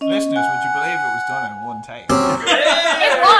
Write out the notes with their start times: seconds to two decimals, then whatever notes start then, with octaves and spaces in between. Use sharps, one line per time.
0.01 C#4 D#5
0.36 F#5 G#5
2.10 F#3 C4 C#4 G4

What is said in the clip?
Listeners, would you believe it was done in one take? It